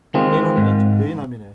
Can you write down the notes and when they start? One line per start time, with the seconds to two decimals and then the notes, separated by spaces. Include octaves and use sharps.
0.14 D#3 G#3 C4 F4
0.57 G#2